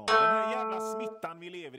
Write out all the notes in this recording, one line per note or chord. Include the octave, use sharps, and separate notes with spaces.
A3